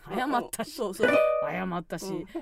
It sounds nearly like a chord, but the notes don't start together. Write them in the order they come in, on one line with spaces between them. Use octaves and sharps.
B4 D5 D#5